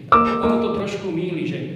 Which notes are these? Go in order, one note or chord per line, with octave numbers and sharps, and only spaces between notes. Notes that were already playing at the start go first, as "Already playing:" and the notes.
A#3 D6 E6
A#3